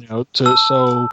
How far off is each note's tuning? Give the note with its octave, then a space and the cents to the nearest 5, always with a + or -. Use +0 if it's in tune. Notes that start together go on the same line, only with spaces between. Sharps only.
A5 +0 E6 +10